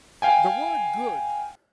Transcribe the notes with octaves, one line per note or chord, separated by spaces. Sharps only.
F5 G5 G#5